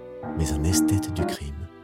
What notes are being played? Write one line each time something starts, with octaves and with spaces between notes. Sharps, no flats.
D#2 D#3 A#3 D#4
D#2 D#3 A#3 D#4
F#3 D4 F4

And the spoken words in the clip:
mais un esthète du crime